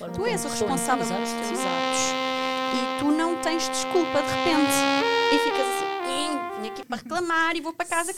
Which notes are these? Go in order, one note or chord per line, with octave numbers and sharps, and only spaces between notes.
A#3
C4
C4
C#4
A#4
G4
F4
G4